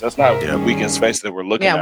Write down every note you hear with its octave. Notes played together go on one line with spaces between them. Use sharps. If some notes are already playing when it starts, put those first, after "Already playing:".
G#2 C3 A#4 E5
G2 D#3 C#4 G#4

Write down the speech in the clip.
That's not Yep. the Weeknd's face that we're looking Yeah, at.